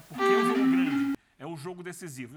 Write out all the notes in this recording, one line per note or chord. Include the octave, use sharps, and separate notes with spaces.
B3
A#3 C4 G4
B3
A#3
B3
C4
D4
C#4